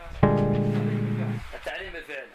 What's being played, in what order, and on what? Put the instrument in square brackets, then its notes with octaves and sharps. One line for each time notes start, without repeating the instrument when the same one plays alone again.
[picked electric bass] A#2 D3 G3 G#3